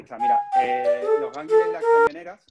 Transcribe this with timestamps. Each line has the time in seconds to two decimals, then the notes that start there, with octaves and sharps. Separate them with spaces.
0.20 G#5
0.53 G5
0.84 D5
1.02 G#4
1.06 A4
1.49 A4
1.81 A#4